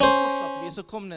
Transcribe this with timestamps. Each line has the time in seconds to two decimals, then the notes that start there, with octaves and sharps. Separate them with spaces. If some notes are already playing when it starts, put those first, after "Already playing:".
0.01 C#4 C5